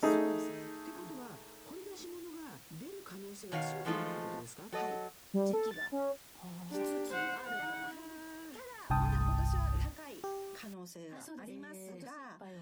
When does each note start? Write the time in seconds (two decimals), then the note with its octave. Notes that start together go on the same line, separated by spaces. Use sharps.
0.03 A3 D#4 G#4
3.52 B2 D#3 C#5 F5
3.85 E3 F3 G#3 A3 D#4 F4
4.72 F#3 A4 D#5
5.34 G3
5.53 A4
5.71 A6
5.92 C#4
6.71 D4 G4
7.11 C5 F#5
7.46 F#5
8.90 G1 C2 G2 G5 A5 D#6
10.24 G4